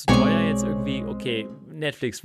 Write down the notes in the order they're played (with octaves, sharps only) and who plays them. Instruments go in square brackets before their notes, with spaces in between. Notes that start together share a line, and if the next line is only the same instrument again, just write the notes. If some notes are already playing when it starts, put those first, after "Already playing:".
[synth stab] B1 B2 [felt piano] G#3 C4 [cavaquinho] C#5 D5 G#5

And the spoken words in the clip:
zu teuer jetzt irgendwie, okay, Netflix,